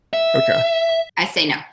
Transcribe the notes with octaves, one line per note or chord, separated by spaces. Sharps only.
E5